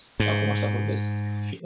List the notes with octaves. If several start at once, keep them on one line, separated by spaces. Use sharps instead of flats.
G#2